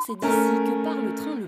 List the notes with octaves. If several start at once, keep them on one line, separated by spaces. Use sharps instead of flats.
A3 C#4 A#4